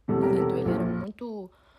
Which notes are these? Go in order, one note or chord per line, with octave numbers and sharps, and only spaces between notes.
E1 E2 C3 G3 A4
G4 A#4
A4
A#1 A#2 F3